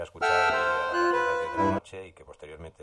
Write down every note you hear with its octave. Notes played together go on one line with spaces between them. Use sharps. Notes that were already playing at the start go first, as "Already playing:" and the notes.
A4 E5 F#5 G5 E6 F6
C5
F4 F#6
B4
G2 E4